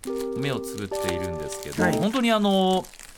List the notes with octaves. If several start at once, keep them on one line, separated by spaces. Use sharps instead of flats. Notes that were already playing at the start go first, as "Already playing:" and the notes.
C4 G4 A#4
G4 D5 A5
A3 D#4 A4 D#5 G5